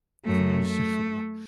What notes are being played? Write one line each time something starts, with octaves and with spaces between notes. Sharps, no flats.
F#2 A3
A3